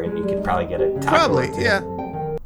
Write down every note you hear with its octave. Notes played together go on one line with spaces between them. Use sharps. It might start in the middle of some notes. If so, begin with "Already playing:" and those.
G#3
G3
D#4
G4
C#3
D#2
A4
F#2
C4
G5
D#3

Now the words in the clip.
and you could probably get a taco. Probably, yeah.